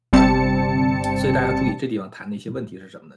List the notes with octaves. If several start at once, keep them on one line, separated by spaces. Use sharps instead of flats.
G1 C3 G3 C4 A5 C#7